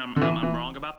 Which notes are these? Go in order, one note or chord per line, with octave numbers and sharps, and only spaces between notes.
D3
E3
E3